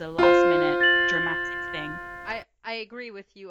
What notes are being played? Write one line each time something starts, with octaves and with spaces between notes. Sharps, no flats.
F4 C5
A6 F#7